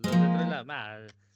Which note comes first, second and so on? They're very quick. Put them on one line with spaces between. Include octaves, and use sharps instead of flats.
G#3 A#3 F3